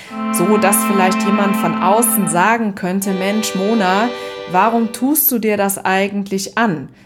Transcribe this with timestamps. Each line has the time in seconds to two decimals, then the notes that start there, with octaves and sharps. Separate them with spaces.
0.10 A3 C4
3.05 D4 G4 B4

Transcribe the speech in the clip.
So dass vielleicht jemand von außen sagen könnte, Mensch, Mona, warum tust du dir das eigentlich an?